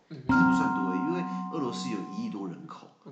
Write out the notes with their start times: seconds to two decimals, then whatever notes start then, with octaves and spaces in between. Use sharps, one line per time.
0.29 F#3 B3 C4 A#5 C6 F6